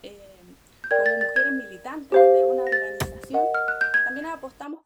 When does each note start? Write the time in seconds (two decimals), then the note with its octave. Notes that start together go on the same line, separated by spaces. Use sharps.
0.84 G6
0.91 A#4 D5 G5 G#6
1.06 A6
1.21 A6
1.36 G#6
2.12 G4 C5 F5
2.67 A#6
2.72 A6
3.33 A#4 D#5 F#5
3.54 F6
3.68 F#6
3.81 G6
3.94 G#6